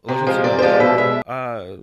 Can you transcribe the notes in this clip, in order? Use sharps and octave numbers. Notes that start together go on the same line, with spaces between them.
C3
F3 G#3
C3 D5
C5
F3 G#3 D5
B2 E5
G#3 E5